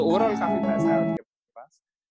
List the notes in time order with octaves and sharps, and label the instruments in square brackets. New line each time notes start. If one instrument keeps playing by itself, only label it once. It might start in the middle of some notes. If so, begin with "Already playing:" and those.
Already playing: [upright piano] A2 C#4
[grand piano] G#5
[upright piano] C#4 [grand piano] F#5 A5
[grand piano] E5 G#5
[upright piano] G#3
[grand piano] C#5 E5
[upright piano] E3
[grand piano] E5 G#5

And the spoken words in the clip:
ओवरऑल काफ़ी पैसा है उनके पास।